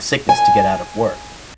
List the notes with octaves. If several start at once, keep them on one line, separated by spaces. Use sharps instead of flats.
G#5